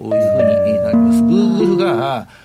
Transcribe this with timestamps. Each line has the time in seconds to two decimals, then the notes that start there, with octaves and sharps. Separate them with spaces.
0.11 D#5
0.39 D5
0.93 A#3
1.60 F4